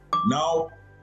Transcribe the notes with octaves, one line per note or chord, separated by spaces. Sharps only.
D6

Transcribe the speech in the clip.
Now,